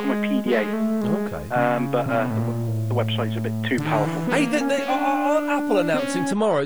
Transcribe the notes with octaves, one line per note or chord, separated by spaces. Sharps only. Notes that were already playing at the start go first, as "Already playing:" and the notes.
Already playing: G#3
G#3
A3
G#3
A3
G#3
C#3
C3
B2
A2
A#2
A2
D3
D#3
D3
E3
B3
A#3
C#4
C#4
D4
C4
C#4